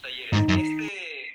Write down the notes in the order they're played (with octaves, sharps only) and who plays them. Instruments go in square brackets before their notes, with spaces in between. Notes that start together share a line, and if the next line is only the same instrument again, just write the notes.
[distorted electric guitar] G#2 [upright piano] D#3 D#4
[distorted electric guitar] F#2